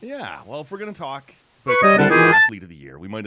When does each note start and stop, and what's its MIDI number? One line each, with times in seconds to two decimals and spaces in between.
1.68 1.80 71
1.68 1.80 85
1.83 1.94 55
1.83 1.94 73
1.83 1.94 75
1.97 2.05 36
1.97 2.05 50
1.97 2.05 55
1.97 2.05 62
1.97 2.05 78
1.97 2.05 81
2.10 2.32 51
2.10 2.32 52
2.10 2.32 64
2.10 2.32 65
2.10 2.32 67
2.10 2.32 68
2.33 2.44 81